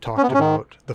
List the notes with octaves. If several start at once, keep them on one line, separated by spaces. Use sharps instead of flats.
C#4
B3
C3
C#4
D#3